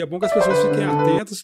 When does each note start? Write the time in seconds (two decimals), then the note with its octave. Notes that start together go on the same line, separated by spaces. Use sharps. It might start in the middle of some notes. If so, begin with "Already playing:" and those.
0.22 E5
0.32 D5
0.41 C5
0.50 D3 B4
0.70 D3
0.87 D3 A4
0.99 B4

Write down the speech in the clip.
é bom que as pessoas fiquem atentas